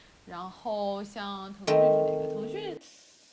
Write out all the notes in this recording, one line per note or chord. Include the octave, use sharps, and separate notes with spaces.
D#3 A3 C4 A#4